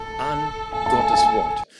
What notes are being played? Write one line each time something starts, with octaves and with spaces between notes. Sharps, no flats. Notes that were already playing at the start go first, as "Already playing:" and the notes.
Already playing: A4 A5
A4 G#5
A5
G#5
G#5